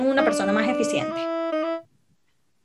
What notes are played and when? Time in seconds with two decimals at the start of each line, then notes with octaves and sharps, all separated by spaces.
0.19 D#4
0.30 D4
1.00 D#4
1.11 E4
1.52 D#4
1.63 E4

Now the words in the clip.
en una persona más eficiente.